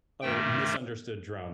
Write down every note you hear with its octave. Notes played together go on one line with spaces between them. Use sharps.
G2 D#3 A3 G5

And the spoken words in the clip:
oh, misunderstood drone.